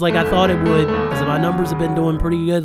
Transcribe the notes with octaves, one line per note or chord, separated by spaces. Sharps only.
F#1 A3
E2
E1 G#3
D#3
A3
E1
A3
D#2
D#2 C#4
F#3
D#2
C#3
F#3
D#3
E1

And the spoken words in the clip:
like I thought it would because my numbers have been doing pretty good